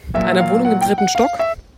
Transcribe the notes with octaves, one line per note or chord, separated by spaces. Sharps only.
A#2 F#3 E5
F5
F#5
G5
F#5
F5
E5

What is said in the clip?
einer Wohnung im dritten Stock